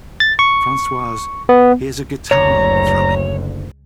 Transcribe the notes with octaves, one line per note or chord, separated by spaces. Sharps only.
A6
C#6
B3
F#1 D2 C#5 A#5